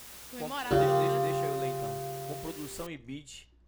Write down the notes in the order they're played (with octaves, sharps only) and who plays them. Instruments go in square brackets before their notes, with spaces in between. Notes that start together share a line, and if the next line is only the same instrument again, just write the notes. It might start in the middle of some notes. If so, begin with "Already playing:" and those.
[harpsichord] C#3 [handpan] F4 G4